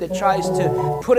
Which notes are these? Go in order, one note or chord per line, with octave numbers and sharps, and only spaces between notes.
F#3
E3
F#3 F#4
D3
A4
B2
D3 B5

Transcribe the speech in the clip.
that tries to put